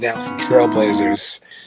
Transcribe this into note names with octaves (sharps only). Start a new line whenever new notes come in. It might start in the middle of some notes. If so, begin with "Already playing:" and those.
B3
C#4
D#4
E4
D#4
G#3
A#3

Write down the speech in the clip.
down some trailblazers